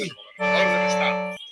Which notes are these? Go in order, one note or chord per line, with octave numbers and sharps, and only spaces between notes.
F#3 A4 D5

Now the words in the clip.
del gobernador del estado.